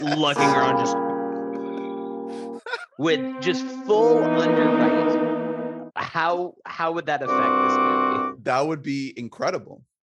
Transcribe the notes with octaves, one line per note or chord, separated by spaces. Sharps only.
A#2 C#3 G3
C4
E3 A#3 B3 D#4
C2 G2 C4 F#4 C5 D6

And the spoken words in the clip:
lugging around just with just full underbite. How how would that affect this movie? That would be incredible.